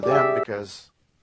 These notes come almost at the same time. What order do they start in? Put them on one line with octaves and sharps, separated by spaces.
D5 G4 G#4 E5